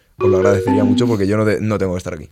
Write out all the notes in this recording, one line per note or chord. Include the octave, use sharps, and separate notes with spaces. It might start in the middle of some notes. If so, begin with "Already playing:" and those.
F#4
A#4
C4
B3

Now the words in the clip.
os lo agradecería mucho porque yo no, de- no tengo que estar aquí.